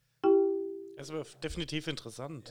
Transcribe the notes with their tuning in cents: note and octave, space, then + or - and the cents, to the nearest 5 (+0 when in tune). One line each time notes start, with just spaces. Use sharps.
E4 +25 G4 +0 G5 -5